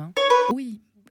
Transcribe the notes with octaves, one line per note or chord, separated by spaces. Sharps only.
C#5
B4